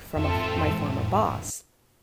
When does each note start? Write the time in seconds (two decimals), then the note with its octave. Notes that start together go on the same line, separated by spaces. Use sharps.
0.16 F2 C4 F4 A4 E5
0.34 E2 G#2
0.53 F2 A2
0.70 E3 G#3
0.80 G#2
0.89 F2 A2
1.13 E2 G#2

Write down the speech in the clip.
from a, my former boss,